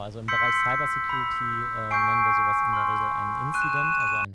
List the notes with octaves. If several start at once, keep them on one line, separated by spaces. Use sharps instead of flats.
C6 E6 G6 B6 C#7
B5 E6 G6
G#5 C#6 E6 G6 C7 D7
C6 F6
C#6 F#6 D#7
E7
D#7
E7
D#7
E7
D#7
E7